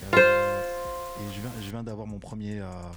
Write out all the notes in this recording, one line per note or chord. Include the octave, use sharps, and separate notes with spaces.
F4 C5